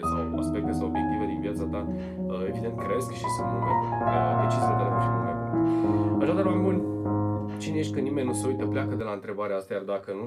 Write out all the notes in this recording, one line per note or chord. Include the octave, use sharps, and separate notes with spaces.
E2 D#6
D#3 E5
E2 F#5
D#3 G#5
D#3
E2
F#3
F#3
A#2
A#2 C#6
A#2
B5
A#2
B5
A#2 A#5
G#5
A#2
E5
F#5
A#2
E5
A#2 F#5
A#2
A#2
E3
G#2
G#2
G#2
G#2
G#2
G#2
G#2
G#2
G#2 G#5
G#2